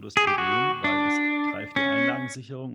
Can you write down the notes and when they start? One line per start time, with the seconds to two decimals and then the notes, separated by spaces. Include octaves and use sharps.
0.17 G#4
0.27 G4
0.38 F#4
0.84 D4
1.76 C#4